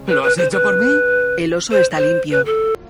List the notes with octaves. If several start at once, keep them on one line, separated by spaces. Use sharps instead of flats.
B4
B4
C5
B4
C5
C5
B4
A4